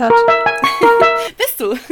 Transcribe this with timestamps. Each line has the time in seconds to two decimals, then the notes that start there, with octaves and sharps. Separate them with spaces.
0.10 A#4
0.28 E5
0.46 G#5
0.64 C#6
0.83 A#4
1.01 E5